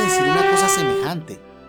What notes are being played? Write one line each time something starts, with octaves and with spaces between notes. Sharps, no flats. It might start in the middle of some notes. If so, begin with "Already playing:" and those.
Already playing: F#4
G4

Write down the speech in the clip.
decir una cosa semejante?